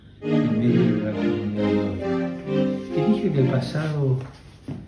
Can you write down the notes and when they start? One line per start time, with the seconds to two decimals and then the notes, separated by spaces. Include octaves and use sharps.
0.20 D#3 A#3 D4 G#4 D#5
0.64 C3 F3 A#3 D#4 G#4
1.09 G#3 D4 F4 A#4
1.53 G#3 C4 D#4 G#4 C5
1.96 F3 C4 G4 D5
2.42 D3 G3 C4 G4 C5
2.86 C4 F4 G#4
3.31 F3 A#3 D4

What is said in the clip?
en medio de la comunidad de hoy. Y dije que el pasado